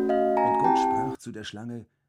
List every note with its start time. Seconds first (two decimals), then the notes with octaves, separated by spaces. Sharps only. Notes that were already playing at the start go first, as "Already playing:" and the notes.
Already playing: A3 C#4 F#4
0.09 D#5 F5
0.37 G#5 A#5
0.64 C4 E4 G4 G5 A5